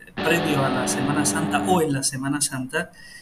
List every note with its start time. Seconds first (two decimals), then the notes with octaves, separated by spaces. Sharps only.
0.18 G2 F#3 G#3 D4 F#4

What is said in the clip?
previo a la Semana Santa o en la Semana Santa,